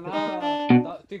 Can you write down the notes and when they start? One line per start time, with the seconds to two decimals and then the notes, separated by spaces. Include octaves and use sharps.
0.13 D#4
0.41 D4
0.70 B2